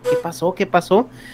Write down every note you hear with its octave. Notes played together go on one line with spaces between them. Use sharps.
B4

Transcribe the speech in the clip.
¿Qué pasó? ¿Qué pasó?